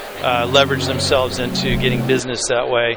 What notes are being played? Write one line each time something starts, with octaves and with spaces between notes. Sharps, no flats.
F#2 C#3 F#3 C4 E5 G#5
D#5 F#5
C#5 E5
C3 F#3 A3 C4
E4 G#4